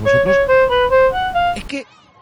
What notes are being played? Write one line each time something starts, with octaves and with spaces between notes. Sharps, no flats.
C#5
C#5
C5
B4
C5
F#5
F5